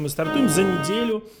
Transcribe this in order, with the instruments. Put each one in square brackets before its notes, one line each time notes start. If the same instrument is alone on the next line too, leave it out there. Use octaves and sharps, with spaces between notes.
[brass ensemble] G#1 D3 [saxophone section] D#4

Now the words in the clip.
мы стартуем за неделю